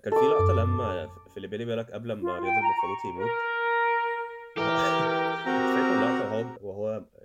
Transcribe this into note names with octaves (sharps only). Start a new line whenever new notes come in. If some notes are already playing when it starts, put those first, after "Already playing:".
A4 D6
F#2
F4
G5
A#5
C#6
A#4
E3 G4 A#4
C4 F#4 A#4 A#5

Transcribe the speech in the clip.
كان في لقطة لما في اللي بالي بالك قبل ما رياض المنفلوطي يموت هو- أنت فاكر اللقطة وهو وهو